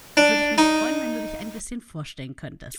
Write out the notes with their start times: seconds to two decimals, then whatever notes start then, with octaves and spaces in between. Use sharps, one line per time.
0.17 D4
0.58 D#4